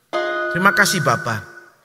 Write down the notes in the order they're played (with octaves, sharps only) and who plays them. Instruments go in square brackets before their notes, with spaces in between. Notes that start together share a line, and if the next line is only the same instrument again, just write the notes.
[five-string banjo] F4 G#4 D#5 [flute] F#6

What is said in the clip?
Terima kasih Bapak,